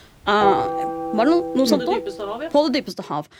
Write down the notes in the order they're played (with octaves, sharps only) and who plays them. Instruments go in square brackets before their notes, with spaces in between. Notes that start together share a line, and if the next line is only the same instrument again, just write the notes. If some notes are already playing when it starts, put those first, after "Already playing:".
[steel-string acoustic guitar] E3 [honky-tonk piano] G5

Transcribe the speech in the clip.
Uh, var det noe, noe sånt? Dypeste hav, ja. På det dypeste hav.